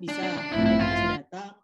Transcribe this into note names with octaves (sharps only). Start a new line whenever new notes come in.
D4
D4
D4
A1 G2 F3 A3 C4 E4
E4
F4